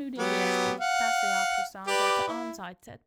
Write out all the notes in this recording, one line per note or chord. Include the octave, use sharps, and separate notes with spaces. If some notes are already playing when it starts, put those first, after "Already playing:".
F#3 B3 G4
F5 F#5
G4 B4 D5
E4